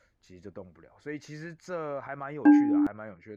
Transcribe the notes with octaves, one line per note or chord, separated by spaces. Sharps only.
D4